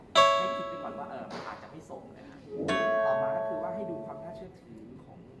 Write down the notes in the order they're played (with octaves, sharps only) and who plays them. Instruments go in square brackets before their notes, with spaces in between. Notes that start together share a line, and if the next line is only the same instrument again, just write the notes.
[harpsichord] E4 C#5
[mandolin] A3 C#5